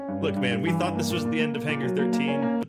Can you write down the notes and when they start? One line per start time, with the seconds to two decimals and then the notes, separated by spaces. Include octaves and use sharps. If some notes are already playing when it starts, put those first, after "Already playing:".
Already playing: C#4
0.08 G2
0.23 G3
0.36 G2
0.51 G2
0.67 E3
0.81 G2
0.95 A#3
1.11 A#2
1.25 A#2
1.40 A#3
1.54 A#3
1.68 A#2
1.83 F#3
1.99 A#3
2.13 A#3
2.28 C#4
2.42 A#3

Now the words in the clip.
Look, man, we thought this was the end of Hangar 13, but